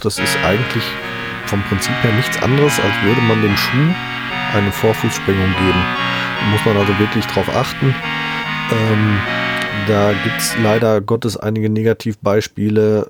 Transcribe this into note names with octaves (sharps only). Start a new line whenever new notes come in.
C#3 F#3 C#4 A#4 C#5
B2 G#3 C#4
A#2 F#3 B3
B2 G#3 B3
B2 A#3 C#4 D#5 F#5
E3 G#3 C#4
A#2 A#3 C#4 G#5 B5
E3 B3 F#5 A#5
B2 F#3 A#3 E5 G#5
B2 A#3 C#4 F#5 A#5
C#3 F#3 B3 F#5 A#5
C#3 E3 B3
D#3 A#3 C#4
B2 F#3 B3 G#5 B5
B2 F#3 C#4 A#5 C#6
D#3 G#3 C#4 A#5 C#6
B2 G#3 B3 G#5 B5
B2 G#3 C#4
E3 A#3 C#4
D#3 A#3 C#4 F#5 A#5
D#3 G#3 B3
A#2 G#3 B3
B2 F#3 A#3 C#4 D#5 F#5
D#3 F#3 C#4
E3 A#3 C#4 C#5 E5
E3 G#3 C#4 B4 D#5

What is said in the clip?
Das ist eigentlich vom Prinzip her nichts anderes, als würde man dem Schuh eine Vorfußsprengung geben. Da muss man also wirklich drauf achten. Ähm, da gibt's leider Gottes einige Negativbeispiele.